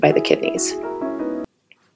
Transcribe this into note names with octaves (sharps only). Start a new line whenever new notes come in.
F#4
E4 G#4
E4
F#4
G#4
F#4 A#4
C#4 E4
B3 D#4